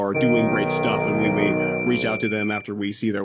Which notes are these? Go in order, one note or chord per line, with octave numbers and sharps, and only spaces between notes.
B1 D#3 D7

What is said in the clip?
are doing great stuff, and we may reach out to them after we see their